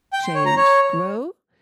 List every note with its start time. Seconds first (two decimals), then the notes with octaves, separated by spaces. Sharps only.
0.13 G5
0.24 C6
0.35 C#5
0.46 A#5
0.57 C#5